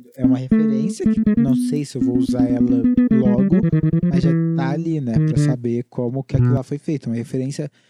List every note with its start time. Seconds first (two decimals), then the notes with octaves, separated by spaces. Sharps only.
0.24 C4
0.51 A3
1.06 A3
1.17 A3
1.26 G#3
1.37 A#3
1.48 B3
2.01 C4
2.15 C4
2.29 B3
2.39 C4
2.50 C4
2.60 B3
2.70 C4
2.84 B3
2.97 B3
3.11 A3
3.25 G#3
3.38 G3
3.52 F#3
3.63 E3
3.72 D#3
3.83 D#3
3.93 E3
4.03 F3
4.13 F3
4.23 E3
5.16 D#3
5.36 D3
6.34 C3
6.39 B2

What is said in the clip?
É uma referência que não sei se eu vou usar ela logo, mas já tá ali, né, para saber como que aquilo lá foi feito, uma referência